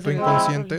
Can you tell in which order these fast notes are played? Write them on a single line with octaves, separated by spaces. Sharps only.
G#3 C4 E4